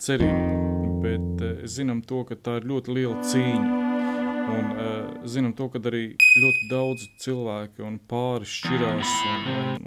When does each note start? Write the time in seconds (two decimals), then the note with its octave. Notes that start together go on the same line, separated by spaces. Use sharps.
0.20 F2 D#3
3.05 B3 D4
6.20 D#7
8.65 E2
9.00 A2 B5
9.46 C3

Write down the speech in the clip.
cerība, bet zinām to, ka tā ir ļoti liela cīņa. Un uh, zinām to, ka arī ļoti daudz cilvēku un pāri šķirās un, un,